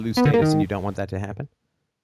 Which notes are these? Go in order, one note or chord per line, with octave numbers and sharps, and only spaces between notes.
B3
D3
A#3
D#3